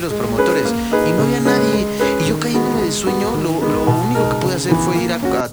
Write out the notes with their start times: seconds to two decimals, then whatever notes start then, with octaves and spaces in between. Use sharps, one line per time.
0.10 G#3
0.38 C#4 G#4 B4
0.65 A#3
0.91 D#4 G#4 B4
1.18 C#3
1.45 G#3 C#4 G#4 B4
1.73 G#3
2.00 C#4 G#4 B4
2.26 D#3
2.54 G#3 B3 F#4
2.81 G#3
3.07 B3 F#4
3.34 D#3
3.61 G#3 B3 D#4
3.87 B2
4.15 G#3 D#4 A#4
4.42 C#3
4.69 E3 B3
4.96 A#3
5.23 C#4 F#4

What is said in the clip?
los promotores y no había nadie. Y yo cayéndome de sueño, lo, lo único que pude hacer fue ir a, a